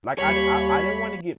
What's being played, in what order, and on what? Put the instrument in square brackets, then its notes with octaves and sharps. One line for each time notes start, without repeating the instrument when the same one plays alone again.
[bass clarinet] D#2 [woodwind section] G3 [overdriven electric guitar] C#5 [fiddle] B5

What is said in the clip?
Like I, I, I didn't want to get.